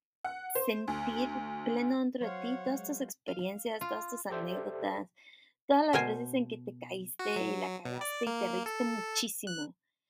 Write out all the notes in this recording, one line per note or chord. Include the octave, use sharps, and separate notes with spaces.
F#5
C5
D2
F#3 C5 C#5 F5 F#5
G#3
F5
F4
G4 A4 C5 D5 E5
B2 A#4 C5 G#5
F#4
F#3
B2
D5
A#3
A4
F#6